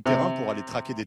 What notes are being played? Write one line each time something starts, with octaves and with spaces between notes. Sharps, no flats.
C3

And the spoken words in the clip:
terrain pour aller traquer des